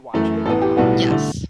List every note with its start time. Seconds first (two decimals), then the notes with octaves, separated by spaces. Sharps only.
0.14 F#2 E3 A3
0.45 A1 A2 E3 B3 A4
0.62 G4
0.77 B1 A2 G3 B3 F#4
1.10 D3 A3